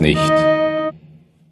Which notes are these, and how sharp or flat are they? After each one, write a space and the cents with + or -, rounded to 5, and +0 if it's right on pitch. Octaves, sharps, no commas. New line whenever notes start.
D#4 +20 D#5 +0